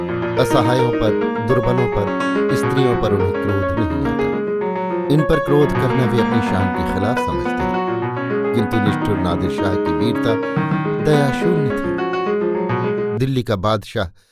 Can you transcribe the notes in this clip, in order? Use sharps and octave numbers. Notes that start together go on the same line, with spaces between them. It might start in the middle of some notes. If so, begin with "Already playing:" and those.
Already playing: F2
A#2
A#2
A#4
D#4
D#4
A#4
D#4
G#3
A#3
A#3
C#5
F#3
G#4
F#3
C#4
C#4
G#3
C#4
B2
F#4
F2
G#3
A#4
C#4
C#4
C#5
D#4
C#3
A#3
G#4
G#3
G#3
F#3
F#3
F3
F3
C#5
C#5
F3
F#2
B2
A#3
G#2
A#3
B3
F#2
B3
F#3
B3
B3
B4
F3
B3
F#3
F#4
A#2
B2
C#4
G#3
G#4
B3
B3
D#3
D#4
F#2
C#3
G#3
D#4
G#3
D#4
C#3
C#4
A#4
C#4
D#3
D#3
G#3
G#3
B3
B3
G#3
G#3
C#4
F3
F#4
F#4
G#3
F3
F#3
B2
G#3
G#3